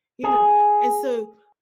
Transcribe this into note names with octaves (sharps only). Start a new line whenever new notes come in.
G#4